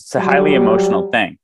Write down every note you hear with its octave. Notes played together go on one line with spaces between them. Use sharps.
F#3 G3